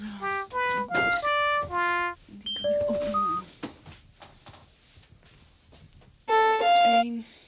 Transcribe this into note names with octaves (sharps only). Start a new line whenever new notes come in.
G4
B4
F5
D5
F4
G7
D5
D#6
A4
F5